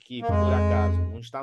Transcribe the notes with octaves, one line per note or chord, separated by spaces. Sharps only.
A#3
F2 G#3